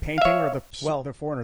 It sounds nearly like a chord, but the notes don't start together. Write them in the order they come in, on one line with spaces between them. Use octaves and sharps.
F5 E5 C#5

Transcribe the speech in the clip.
painting, or the Well, well, they're foreigner?